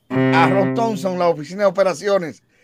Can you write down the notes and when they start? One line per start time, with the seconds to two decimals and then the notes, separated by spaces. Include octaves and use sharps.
0.11 C3